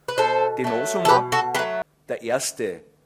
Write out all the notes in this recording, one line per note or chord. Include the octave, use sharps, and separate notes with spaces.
B4
B2 A4 C5
F#3 A3
A4
B2 G4 B4
F#4 A4
F#3 A3 G4 B4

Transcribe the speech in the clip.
Denosumab, der erste